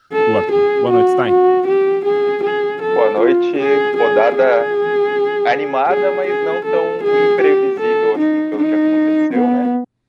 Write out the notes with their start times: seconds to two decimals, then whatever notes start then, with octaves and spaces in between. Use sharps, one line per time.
0.13 A4
0.51 G#4
0.90 F#4
1.28 F#4
1.67 G4
2.05 G#4
2.43 G#4
2.81 A4
3.20 F4
3.58 G#4
3.96 G#4
4.35 G#4
5.89 G#4
6.26 G#4
6.65 A4
7.03 G#4
7.41 G4
7.80 A4
8.18 D#4
8.56 D#4
9.33 B3